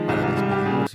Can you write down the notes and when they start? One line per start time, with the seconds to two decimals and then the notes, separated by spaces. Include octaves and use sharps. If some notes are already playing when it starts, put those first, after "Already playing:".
Already playing: D#3 F3 G#3
0.09 C2
0.23 C2
0.37 G3
0.51 G4
0.66 C#3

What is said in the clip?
para despedirnos